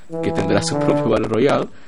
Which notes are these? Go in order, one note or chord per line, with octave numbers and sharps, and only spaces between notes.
E3
D3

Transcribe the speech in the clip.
que tendrá su propio Battle Royale